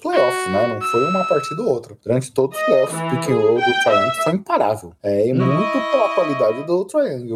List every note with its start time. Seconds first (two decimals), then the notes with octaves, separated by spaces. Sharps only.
0.13 F#4
0.81 E6
2.54 D#5
2.92 E3
3.30 G#4
3.59 G5
3.91 E5
5.39 E4 D#5 C#6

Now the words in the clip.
playoffs, né? Não foi uma partida ou outra. Durante todos os playoffs, o pick and roll do Triangle foi imparável. É, e Uhum. muito pela qualidade do Triangle.